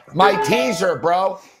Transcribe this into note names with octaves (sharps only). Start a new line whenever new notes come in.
G#4
A5
B4
E5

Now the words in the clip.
My teaser, bro,